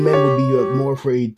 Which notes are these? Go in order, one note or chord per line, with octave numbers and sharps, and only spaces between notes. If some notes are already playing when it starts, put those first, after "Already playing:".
Already playing: G4
C#5
G4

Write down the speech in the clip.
men would be uh, more afraid